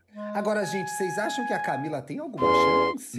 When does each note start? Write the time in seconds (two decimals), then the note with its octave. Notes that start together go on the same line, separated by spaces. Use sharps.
0.11 G#3
0.62 G#5
2.42 E2 C#4 C6